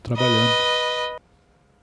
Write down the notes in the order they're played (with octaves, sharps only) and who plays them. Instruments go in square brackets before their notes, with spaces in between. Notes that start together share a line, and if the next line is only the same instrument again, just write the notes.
[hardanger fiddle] B4 D#5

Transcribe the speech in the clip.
trabalhando.